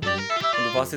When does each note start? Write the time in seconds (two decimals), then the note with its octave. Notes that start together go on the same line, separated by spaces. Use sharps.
0.03 A4
0.06 G4 D5
0.18 A#4
0.30 A4 E5
0.36 F4
0.41 G4 E5
0.53 F4 D5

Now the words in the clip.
Mhm. Und du warst ja.